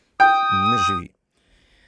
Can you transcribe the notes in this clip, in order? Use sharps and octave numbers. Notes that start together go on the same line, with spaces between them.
G5 D#6